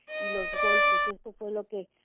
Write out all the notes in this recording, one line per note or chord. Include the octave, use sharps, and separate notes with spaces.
D#5
D5